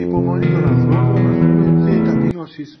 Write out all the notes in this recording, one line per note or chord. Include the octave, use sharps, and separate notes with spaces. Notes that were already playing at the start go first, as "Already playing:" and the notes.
Already playing: F2
C3
D#3
E2 B2
B2
F#3
E3
E3
A3
C#3